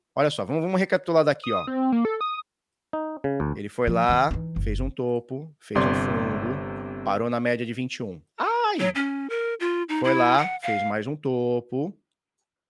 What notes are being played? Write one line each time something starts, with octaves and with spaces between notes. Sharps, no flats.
D#6
C4
A#3
A4
D#6
D#4
C#3
D2
F3
D#3 D#4
E3 D#4
F#1
G1 C3 D5 C6
F#3
C#4
A#4
F4
D#4
E4
F#5
F5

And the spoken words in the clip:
Olha só, vamos, vamos recapitular daqui, ó. Ele foi lá, fez um topo, fez um fundo, parou na média de 21. Ai! Foi lá, fez mais um topo,